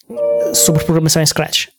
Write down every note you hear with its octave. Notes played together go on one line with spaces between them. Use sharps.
F2 E3 A#3 A#4 D5
A#4 D5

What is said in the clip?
sobre programação em Scratch.